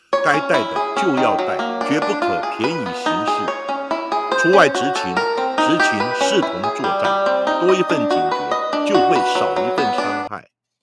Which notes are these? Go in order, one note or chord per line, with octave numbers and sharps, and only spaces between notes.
C#5
C#4
E4
G#4
C#4
D#3
F#3
A#3
D4
D4
F4
G#4
B4
B3
D#4
G#4
C#5
C#4
E4
G#4
C5
C#4
F#4
A4
A#4
C4
D#4
G4
B4
C#4
E4
G#4
G3
G3
C4
D#4
D#5
D4
F#4
B4
D#5
D4
F#4
B4
F#3
F#3
B3
D4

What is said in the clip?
该带的就要带，绝不可便宜行事。出外执勤，执勤视同作战，多一份警觉，就会少一份伤害。